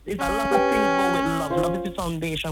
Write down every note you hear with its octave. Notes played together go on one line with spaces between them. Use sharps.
C#4
G4 B4 G5
F4 C5